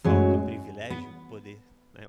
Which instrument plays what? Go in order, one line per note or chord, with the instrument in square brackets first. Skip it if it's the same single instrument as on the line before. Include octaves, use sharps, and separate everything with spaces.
[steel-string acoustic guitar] F#2 F#3 [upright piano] A2 G#3 C#4 G#4
[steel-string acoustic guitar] B3